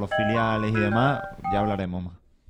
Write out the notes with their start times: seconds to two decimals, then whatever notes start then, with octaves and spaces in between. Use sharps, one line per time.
0.11 D#5 E5 G5 E6 G#6 F#7
0.34 C6 C#6 F#6
0.74 F4 E6 F#6 G#6 D#7
0.91 D5 G5 F6 G6
1.44 G5 D#6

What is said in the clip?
los filiales y demás, ya hablaremos más.